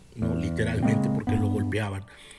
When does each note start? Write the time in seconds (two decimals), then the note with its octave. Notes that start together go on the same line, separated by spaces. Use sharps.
0.22 E2
0.83 C#3 G#3 A#3 C4
1.27 G2 B3